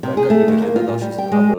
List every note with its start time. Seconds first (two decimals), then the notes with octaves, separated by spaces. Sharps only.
0.03 C3
0.17 G#4
0.30 A3
0.48 D#2
0.62 A#3
0.76 F4
0.88 A#2
1.02 G3
1.18 G5
1.32 G#3